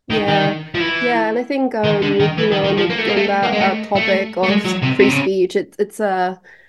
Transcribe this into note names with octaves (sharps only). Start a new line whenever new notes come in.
D#3
D#3
F3
E3
D#3
D3
D#3
E3
D#3
D#3
F3
A#3
A3
A#3
A3
A#3
G#3
A3
A3
A3
G#3
F#3
C3
C3
C#3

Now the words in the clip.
Yeah, yeah, and I think um, you know, on the on that uh, topic of free speech, it's it's a